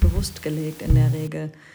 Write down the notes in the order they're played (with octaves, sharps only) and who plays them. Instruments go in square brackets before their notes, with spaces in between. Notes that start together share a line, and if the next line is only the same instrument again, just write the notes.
[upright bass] E2
E2
B2